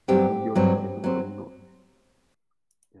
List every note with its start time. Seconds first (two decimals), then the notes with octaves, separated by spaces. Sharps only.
0.08 G2 F#3 C4 G4
0.56 G2 F#3 C4
1.04 F#3 C4